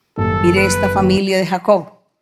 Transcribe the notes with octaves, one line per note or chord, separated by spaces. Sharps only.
F#1 F#2 D#3 G3 A#3 A4
B4
D#3 G3 A#3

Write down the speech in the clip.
Mire esta familia de Jacob.